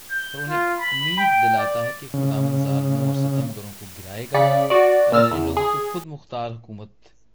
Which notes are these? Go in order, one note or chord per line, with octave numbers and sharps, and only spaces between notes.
G6
F4
B5
G5
D5
C#3
C#3 D5 B6 C#7
F#4 D5
A#2 E6 F6 A6 A#6
E2
G#4